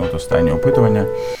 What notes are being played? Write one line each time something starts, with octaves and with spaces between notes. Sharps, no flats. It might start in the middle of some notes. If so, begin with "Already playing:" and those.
Already playing: B4
B4
B4
A4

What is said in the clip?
От останнє опитування